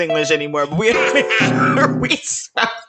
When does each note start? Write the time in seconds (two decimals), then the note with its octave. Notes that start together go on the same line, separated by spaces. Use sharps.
0.10 E5
0.94 F#4 A4 B4 C5
1.40 B2 D#3 G3 C4 C#4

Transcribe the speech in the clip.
English anymore, but we had to make sure we spoke